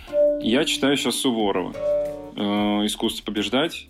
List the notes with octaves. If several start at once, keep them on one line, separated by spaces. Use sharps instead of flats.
D4 F4
F#2 D3 C#5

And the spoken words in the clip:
Я читаю сейчас Суворова. Э, «Искусство побеждать».